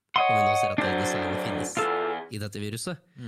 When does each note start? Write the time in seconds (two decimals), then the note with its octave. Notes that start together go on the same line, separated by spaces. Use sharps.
0.16 C#5 D#5 F#5 C6
0.78 D2 F#3 D4 C5
1.77 E2 G#2 F4 A4